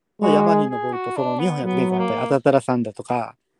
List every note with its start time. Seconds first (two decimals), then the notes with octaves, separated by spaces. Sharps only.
0.22 G#3 F#4
0.46 G#4
0.69 G#4
0.93 F#4
1.17 D4
1.39 B3
1.64 F#3 B3
1.91 B3
1.98 A#3